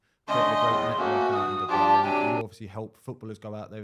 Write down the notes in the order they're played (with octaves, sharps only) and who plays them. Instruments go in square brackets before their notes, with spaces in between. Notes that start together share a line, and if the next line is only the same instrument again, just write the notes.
[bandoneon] D3 A3 C#4 [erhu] D#5 [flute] C6
[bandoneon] E2 A2
[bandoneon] A3 A#3 C#4 [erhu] F#4
[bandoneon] G2 [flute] D#6
[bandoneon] F3 D4 F4 [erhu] G4 [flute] A5
[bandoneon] C3 F#3 D4 [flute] G#5